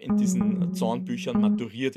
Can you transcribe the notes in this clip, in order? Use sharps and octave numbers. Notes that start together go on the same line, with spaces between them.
G#3
F#3
G#3
F#3
F3
F#3
G#3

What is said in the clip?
in diesen Zornbüchern maturiert